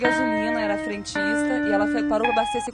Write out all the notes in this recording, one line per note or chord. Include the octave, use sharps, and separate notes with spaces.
D#4
D4
G#5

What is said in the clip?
gasolina, era frentista, e ela foi, parou pra abastecer